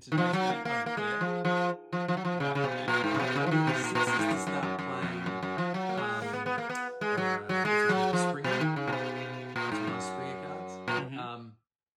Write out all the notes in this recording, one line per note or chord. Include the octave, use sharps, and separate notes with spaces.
D#3
F3
F#3
A#3
A#3
A#3
G#3
F3
F3
F3
F3
F#3
F3
C#3
C#3
B2
A#2
G#2
C#3
B2
C#3
F3
D#3
B2
A#2
A#2
A#2
G#2
F#2
F#2
F#2
F#2
F2
F#2
F#2
F3
F#3
A#3
G#3
A#3
B3
B3
A#3
B3
G#3
F#3
F#3
G#3
F#3
F3
B2
D#3
C#3
A#2
B2
A#2
G#2
F#2
A#2